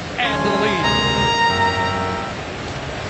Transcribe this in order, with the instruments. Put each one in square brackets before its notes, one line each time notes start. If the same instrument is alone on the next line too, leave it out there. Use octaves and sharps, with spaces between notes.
[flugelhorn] A3 [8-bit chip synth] C#4 [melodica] G#5 C6
[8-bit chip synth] D2 C3 G#3 [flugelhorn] A#4 [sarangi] A#5
[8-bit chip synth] F#2 [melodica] E5 G5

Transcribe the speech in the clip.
add to the lead.